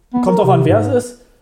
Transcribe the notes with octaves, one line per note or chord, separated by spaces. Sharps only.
B3
A#4
C3
G#2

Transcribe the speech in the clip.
kommt drauf an, wer es ist.